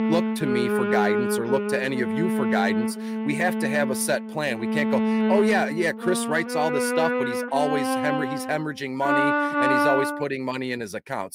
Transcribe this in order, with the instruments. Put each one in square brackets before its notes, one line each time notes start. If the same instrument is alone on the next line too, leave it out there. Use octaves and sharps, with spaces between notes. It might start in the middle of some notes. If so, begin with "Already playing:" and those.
Already playing: [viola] A3
G#3
G#3
A3
A3
A3
A#3
B3
C4
D4
D4